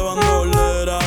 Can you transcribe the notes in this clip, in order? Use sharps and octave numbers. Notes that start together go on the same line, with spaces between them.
G#4
G#4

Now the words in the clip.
bandolera,